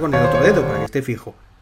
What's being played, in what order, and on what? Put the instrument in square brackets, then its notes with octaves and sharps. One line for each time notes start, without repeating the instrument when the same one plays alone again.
[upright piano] D#2 C#5
C5
C#5
D3 G3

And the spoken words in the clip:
con el otro dedo para que esté fijo.